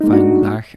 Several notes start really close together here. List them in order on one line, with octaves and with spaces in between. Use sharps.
D#4 G#3 A#3 D4 F#4